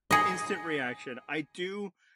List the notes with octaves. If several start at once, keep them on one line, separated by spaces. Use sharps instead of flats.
G#4 D#5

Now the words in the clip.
instant reaction. I do